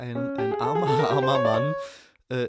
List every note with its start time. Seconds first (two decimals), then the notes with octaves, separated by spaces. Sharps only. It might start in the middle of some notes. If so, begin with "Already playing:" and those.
0.15 C#4
0.38 G4
0.51 G#4
0.63 A4
0.75 G#4
0.87 A4
0.99 A#4
1.10 G4
1.22 C5
1.35 C#5
1.45 D5
1.54 C#5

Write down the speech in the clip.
ein, ein armer, armer Mann äh,